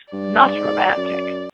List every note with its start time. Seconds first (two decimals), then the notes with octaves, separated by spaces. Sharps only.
0.12 G2 D5
0.45 G2
0.55 G#2
0.96 F#2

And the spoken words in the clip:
not romantic.